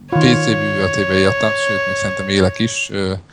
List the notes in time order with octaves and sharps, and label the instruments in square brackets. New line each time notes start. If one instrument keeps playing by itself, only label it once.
[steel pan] D#3 F4 [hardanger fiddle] C#5